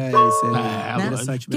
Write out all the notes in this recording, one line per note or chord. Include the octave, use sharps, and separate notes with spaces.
A4 C#5 D#5 B5 C#6